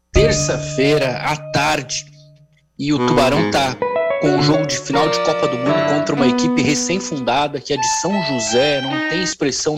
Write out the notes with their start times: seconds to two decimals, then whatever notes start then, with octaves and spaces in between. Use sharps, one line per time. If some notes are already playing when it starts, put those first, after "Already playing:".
0.16 D3 D#5
2.98 B2
3.35 G#2
3.51 F#2
3.82 B4
3.96 E5
4.10 C#5
4.26 F#4
4.39 D3
4.54 C#5
4.93 F3 A#4 D5
5.66 G2 D3 F#3 E4
6.17 B3
7.76 A5
8.12 E5
8.49 G5
8.90 D#4